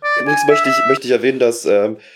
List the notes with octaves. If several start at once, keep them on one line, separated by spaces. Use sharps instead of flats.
D5
G#5
E5
E5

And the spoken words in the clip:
Übrigens möchte ich, möchte ich erwähnen, dass ähm,